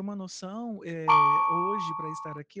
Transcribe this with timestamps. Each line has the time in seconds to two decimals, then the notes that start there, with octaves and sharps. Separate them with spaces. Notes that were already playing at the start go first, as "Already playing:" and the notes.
1.08 A5 A#5 C#6 D6 D7